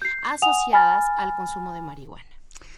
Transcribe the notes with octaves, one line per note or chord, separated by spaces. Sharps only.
G6 C7
F#5 G#5 D#6 F7
G#5 B5 F6 A6